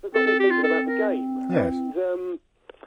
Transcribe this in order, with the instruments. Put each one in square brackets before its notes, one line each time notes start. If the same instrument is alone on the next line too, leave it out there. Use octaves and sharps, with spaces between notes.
[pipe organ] C4 [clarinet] A4
[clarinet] A4
G4
F4
A4
A#4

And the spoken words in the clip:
that got me thinking about the game. Yes. And um,